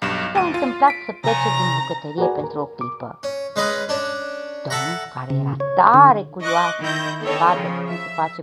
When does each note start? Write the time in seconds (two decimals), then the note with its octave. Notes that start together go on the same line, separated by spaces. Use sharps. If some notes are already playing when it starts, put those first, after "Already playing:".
0.02 B1 G2 E7
0.35 D2 D#7
0.54 F4
0.88 B6 D7
1.24 C3 G#5 A#5
2.18 F#4 G#4 A#4 B4 D5 G#5
2.44 A#4
2.81 D6
3.23 C#4
3.56 G#3 C#4 B4 D#5 F5
3.89 C#4 D4
4.70 A4 E5 F#5 A#5
5.30 C#3
5.60 C#5
5.94 D3
6.42 D#5 C#6 D6 F#6
6.82 D#3 E4 G6 A#6
7.23 B3 A4 C#5 D#5 G5
7.53 C#3 F3
7.89 E5